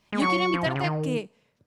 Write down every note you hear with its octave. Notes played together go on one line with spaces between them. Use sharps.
G#3
F#3 C#6
F3
C3
C#3
D#3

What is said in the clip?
Y yo quiero invitarte a que,